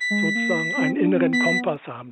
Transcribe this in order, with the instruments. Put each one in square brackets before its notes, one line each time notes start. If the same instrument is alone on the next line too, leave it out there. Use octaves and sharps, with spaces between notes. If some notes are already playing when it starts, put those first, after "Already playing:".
Already playing: [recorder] B6
[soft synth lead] G#3
A#3
C4
D4
C4
[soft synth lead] B3 [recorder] B6
[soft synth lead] B3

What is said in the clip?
sozusagen einen inneren Kompass haben.